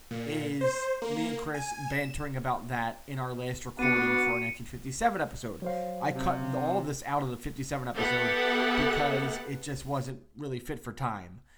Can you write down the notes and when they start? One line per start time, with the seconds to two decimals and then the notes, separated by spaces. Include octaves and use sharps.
0.11 A#2
0.61 C5
1.02 A#3
1.54 G#5
1.88 E7
3.79 B3 D4 F#4 C#7 D#7
5.62 F#3 C5 F5
6.15 C3
7.95 B3 G4 A4 E5 F#5